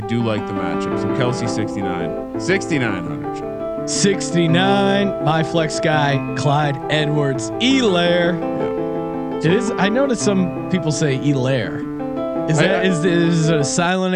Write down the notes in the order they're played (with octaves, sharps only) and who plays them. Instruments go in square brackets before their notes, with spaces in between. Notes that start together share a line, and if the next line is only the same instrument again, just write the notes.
[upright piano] G4
G3
G3
D4
G3
A2
A2
E3
C4
E3
G4
A3
C4
A2
G4
E3
D4
D3
G4
A3
E4
D3
D3
C4
E4
C3
G4
A3
E4
E3
G4
A3
E4
C3
C3
A3
E4
E3
G4
A3
E4
A2
G4
G3
A4
E3
E3
C4
A4
E3
E3
C4
A4
G3
G3
D4
A3
C3
C4
E3
E4
D3
D3
A3
A4
D3
D3
C4
E4
E3
A4
A3
D4
D3
A4
A3
C4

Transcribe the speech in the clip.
do like the matchup. So Kelce 69, 6900, Sean. 69. My flex guy, Clyde Edwards, Helaire. Yeah. it is. I noticed some people say Elair. Is that I- is is it a silent